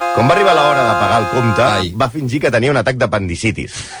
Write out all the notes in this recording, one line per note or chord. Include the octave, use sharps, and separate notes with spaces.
F4 C5 F5 G#5 D#6 F6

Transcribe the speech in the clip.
Quan va arribar l'hora de pagar el compte, Ai. va fingir que tenia un atac d'apendicitis.